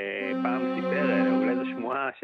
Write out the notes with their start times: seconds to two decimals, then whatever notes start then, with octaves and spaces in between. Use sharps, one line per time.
0.23 F#3 C4